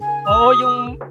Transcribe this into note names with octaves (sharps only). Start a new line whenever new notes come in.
G#5
D#6